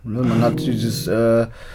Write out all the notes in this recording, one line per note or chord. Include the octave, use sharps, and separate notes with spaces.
B2
F3
C3
D#3